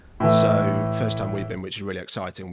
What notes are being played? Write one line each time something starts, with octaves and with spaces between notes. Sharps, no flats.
A2 E3 A3